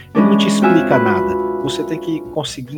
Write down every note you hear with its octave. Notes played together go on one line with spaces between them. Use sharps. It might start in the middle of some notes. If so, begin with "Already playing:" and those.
E3 G#3 C#4 D4
C4 F4 F#4 E5 G#5 E6
B4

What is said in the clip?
ele não te explica nada. Você tem que conseguir